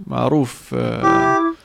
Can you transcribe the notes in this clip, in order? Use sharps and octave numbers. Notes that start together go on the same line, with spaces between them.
E4 G4 D6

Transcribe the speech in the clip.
معروف آه